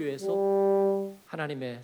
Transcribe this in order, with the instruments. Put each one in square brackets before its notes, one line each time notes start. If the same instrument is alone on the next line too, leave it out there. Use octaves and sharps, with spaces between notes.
[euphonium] G3